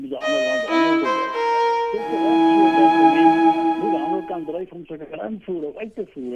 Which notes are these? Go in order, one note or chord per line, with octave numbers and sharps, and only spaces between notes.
D#5
E4
C5
A#4
E4 G#5